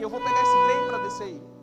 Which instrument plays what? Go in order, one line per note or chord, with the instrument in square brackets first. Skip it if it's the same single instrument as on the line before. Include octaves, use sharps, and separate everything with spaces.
[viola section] B4